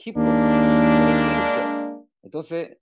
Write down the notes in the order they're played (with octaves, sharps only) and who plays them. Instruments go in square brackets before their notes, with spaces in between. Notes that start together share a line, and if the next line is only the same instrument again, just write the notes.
[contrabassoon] D#2 [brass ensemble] G#3 A#3 D4